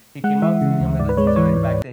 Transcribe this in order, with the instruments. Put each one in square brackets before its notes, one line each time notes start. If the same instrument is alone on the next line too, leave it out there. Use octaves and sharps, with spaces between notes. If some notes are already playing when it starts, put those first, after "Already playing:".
[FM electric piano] G#3 F#5
E3 E5
C#3
D2
G#2 D5
B4
G#3 C#5
D5
E3 C#5
G#2